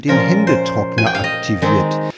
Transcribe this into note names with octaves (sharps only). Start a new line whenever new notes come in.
A#2 F3 G#3 C#4 A#4
C5
G#5
G5
F5
D#5
D#3 G#3 C4 D#4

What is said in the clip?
den Händetrockner aktiviert,